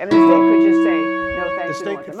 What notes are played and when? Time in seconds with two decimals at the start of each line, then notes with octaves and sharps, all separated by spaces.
0.11 F#3 E4 C#5